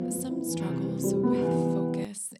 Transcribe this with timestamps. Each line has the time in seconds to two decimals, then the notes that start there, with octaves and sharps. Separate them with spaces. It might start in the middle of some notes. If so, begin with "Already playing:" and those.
Already playing: F3 B3
0.10 F3
0.29 E4
0.48 E3
0.67 C3
0.86 C4
1.04 G3
1.23 B3
1.42 E3